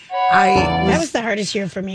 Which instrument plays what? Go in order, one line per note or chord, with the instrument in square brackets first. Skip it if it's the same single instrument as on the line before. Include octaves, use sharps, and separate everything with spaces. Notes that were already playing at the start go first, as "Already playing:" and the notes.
[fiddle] C#5 B5 [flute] F#5
[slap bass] E2 C#3 E3 [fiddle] D5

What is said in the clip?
I was, that was the hardest year for me.